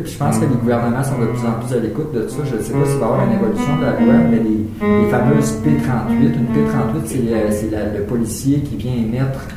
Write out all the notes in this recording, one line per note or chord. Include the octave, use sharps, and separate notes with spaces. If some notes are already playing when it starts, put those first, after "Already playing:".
A2
G#2
B2
C3
C#3
G3
B3
A#3
G#3
A3
A#3
A#3
A3
G#3